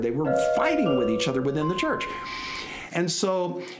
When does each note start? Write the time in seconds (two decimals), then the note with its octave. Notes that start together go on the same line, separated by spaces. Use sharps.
0.25 B4 C#5 D#5 F5 F6
0.85 B4 C#5 D6 F7
1.61 C6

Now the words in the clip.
They were fighting with each other within the church. And so,